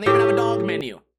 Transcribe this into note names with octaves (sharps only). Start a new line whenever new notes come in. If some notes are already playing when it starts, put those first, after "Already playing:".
A2 G4